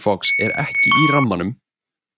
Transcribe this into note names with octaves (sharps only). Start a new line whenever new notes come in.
C#7
C#7
C#6